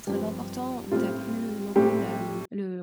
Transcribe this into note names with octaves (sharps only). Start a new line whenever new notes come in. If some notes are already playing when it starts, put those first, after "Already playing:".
G2 F3 C4 G4
A2 G3 C4 F4
A2 G3 C4 G4